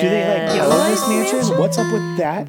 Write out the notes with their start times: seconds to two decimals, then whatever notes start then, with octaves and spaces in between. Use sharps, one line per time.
0.47 A#1 F#4
0.71 G3 E4 D#5 C#6 D6
1.02 C4
1.42 E3 B5
1.77 F4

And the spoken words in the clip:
Do they Yes. like Young own Life this mansion? mansion? What's up with that?